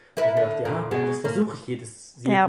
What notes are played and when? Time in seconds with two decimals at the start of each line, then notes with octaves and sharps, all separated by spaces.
0.17 E4 A#4 B4
0.37 D3
0.65 E2 A#2 D3
0.91 B2 G#3 B3
1.24 A2 A#3